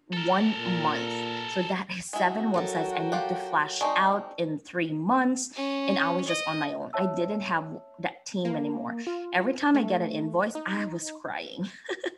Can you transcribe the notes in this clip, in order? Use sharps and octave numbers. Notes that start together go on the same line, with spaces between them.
A4 A#4
A#2
G#3 E4 F#4 G5
F#3 A4 A#4
F4 G4 F#5
G#3 C4 D#4 D5 A5 C#6
C#4
D#5
C#5 E5 A5 E6
A#3
F4
A3
D#4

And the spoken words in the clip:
One month. So that is seven websites I need to flash out in three months. And I was just on my own. I didn't have that team anymore. Every time I get an invoice, I was crying.